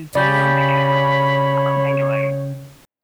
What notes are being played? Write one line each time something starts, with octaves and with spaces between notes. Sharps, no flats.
C#3 G4 C#5 D5 B5